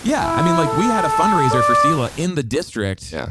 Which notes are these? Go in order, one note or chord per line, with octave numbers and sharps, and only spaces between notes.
E4
A4
A4
D5